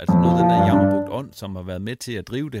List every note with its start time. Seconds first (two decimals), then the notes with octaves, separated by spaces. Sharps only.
0.09 F2
0.25 F3
0.40 F3
0.56 G2 D4
0.72 G2 D4